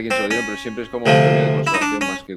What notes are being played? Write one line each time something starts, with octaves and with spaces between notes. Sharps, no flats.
C4
C#4
D2 C3 F3
E4
D#4
D4
C#4